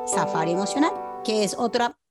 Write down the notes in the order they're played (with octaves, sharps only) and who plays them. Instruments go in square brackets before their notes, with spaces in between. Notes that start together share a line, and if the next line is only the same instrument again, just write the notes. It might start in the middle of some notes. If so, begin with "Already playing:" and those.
Already playing: [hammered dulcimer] B3 A4
G3
G3
A4
F#4
F#4